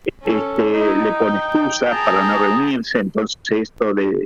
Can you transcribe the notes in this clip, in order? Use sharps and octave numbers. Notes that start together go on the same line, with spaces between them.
C#4 A4
D#4 E4 D#5
G5
G#4 A5 A#5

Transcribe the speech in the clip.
este, le pone excusas para no reunirse, entonces esto le